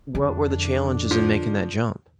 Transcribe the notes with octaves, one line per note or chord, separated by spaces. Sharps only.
F2 D3 G#3 D4
F3